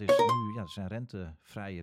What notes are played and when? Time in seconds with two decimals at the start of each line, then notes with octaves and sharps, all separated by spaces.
0.09 C#5
0.19 A#4
0.29 C6